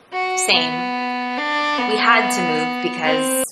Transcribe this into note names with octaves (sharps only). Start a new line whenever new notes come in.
F#4
B3
D4
B3
C4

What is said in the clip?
Same. We had to move because